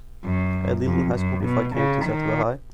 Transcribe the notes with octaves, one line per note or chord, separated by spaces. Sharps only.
F#2
F2
F#2
B2
C#3
D#3